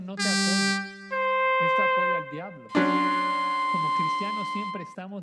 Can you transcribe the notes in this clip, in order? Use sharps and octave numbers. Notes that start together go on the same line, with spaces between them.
G3 G4
C5
F#3 C#4 D4 C6